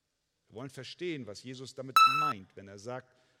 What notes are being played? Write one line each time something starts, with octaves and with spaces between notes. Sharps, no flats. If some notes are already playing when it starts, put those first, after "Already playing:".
E6